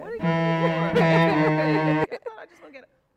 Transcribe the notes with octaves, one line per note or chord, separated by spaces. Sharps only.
E3
E3
D#3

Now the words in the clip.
What did he call me for? exactly. I thought I just want to get.